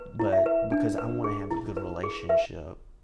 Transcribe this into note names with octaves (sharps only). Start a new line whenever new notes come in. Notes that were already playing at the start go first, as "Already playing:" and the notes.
Already playing: B4
E4
E5
B4
D4
B4
G#4
E4
B4
G#4
B4 E5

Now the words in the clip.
but because I want to have a good relationship